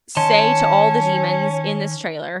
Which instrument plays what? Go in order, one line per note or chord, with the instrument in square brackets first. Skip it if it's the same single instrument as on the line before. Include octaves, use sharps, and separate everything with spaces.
[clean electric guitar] D#3 D#5 C6 [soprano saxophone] C#4 [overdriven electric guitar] A5